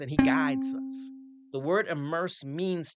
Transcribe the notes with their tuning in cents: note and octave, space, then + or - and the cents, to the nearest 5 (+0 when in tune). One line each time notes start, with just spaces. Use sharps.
C4 +30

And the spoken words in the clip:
and He guides us. The word immerse means